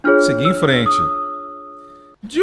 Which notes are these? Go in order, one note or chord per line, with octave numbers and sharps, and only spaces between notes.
D4 F4 G#4 C#5 F6
E6
D#6